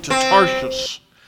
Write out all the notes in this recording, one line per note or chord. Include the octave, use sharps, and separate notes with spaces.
C4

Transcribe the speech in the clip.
to Tarshish.